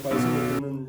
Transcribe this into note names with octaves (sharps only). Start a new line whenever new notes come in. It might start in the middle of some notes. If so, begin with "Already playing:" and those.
B1 B2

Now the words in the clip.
말씀을 듣는